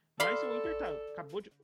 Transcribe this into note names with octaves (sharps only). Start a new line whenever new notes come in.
A4 D5 F5 B5 C6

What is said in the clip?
mas o Inter tá, acabou de.